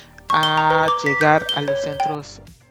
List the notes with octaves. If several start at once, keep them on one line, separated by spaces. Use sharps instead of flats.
C#6
G7
A#5
B4
D6
B6
G6
G7
C#5
G5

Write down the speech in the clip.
a llegar a los centros